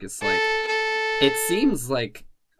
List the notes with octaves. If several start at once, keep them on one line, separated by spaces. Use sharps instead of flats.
A4
A4